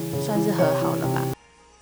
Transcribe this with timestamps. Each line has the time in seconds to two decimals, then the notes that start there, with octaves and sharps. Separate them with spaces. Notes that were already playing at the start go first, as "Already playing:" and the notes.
Already playing: C#3 E3
0.13 C#3
0.35 E3
0.58 C3 C#5
0.81 E3
1.04 C3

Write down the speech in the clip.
算是和好了吧。